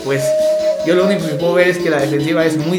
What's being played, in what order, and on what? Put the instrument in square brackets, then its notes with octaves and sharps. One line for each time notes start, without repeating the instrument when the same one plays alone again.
[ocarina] D#5
C#5
D#5
C#5
C5
G4
F4
F4
D#4